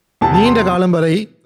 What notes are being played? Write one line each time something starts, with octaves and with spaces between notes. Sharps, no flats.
E2 C3 E3 A5
A5
C6